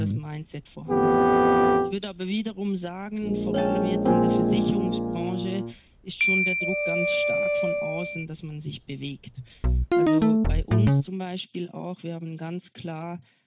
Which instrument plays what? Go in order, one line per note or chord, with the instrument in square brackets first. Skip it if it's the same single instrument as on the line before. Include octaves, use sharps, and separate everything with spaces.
[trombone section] A1 F2 B3 G4
A#1 G#3
[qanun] C#4 G5 A5
[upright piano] A#2 A#3 G#5 [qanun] C4
[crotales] D7
[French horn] D5
[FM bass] B1
F4
D#4
A3
E1
A2
C#3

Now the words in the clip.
das Mindset vorhanden ist. Ich würde aber wiederum sagen, vor allem jetzt in der Versicherungsbranche ist schon der Druck ganz stark von außen, dass man sich bewegt. Also bei uns zum Beispiel auch, wir haben ganz klar